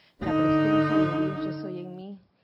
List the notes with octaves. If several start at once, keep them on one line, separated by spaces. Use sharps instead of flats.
D3 D#4